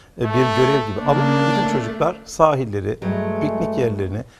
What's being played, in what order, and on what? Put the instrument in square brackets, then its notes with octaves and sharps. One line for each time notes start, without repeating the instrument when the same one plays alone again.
[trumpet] A3
[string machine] C#3 A#3 [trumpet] D4
[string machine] A3
[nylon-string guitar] G2 F#3 [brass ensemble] G#3 A3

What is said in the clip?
e, bir görev gibi alıp bütün çocuklar sahilleri, piknik yerlerini,